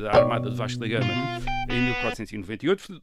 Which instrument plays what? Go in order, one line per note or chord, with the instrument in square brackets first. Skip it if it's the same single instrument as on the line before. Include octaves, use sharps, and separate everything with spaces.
[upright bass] B2 [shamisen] D#3 C#5 D5
[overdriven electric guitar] F4
G5
B3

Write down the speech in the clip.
da Armada de Vasco da Gama uhum. em 1498.